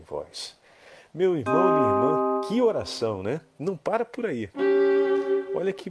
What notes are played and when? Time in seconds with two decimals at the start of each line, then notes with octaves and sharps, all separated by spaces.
1.46 C4 G4 D#5 G#5 C6 D#6
4.55 C#4 G4